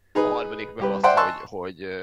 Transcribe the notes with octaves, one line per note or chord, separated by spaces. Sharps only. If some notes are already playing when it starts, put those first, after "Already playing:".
D#4 G#4 B4
C2 G4 B4
C5 D5 E5 F#5 G5 C6
G#5 A5 C6 C#6 E6 F#6